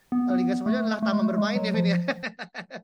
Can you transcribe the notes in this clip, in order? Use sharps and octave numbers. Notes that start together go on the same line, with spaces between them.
B3
B3
A3
A3
G#3
A3
G#3
F#3
F3